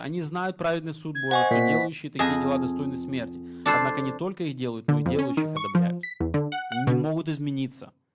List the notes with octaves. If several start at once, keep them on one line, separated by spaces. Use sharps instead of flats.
G#6
C5 D#5 F#5 G#5 C#6
A#2 B6
F2 G#4 D#5 G#5
D4 A4 C5
D3
F2
C#4
D#3
C#6
F3
B6
E2
D3
F#5
F#5
B2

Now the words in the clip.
Они знают праведный суд Божий, что делающие такие дела достойны смерти. Однако не только их делают, но и делающих одобряют. Они не могут измениться.